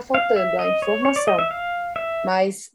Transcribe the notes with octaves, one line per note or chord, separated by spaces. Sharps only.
F5
E5
D#5
C#5
C#5
D5
D#5
E5
F5
E5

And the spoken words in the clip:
faltando, a informação. Mas